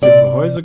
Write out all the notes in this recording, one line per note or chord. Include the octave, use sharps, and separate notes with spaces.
C3 D5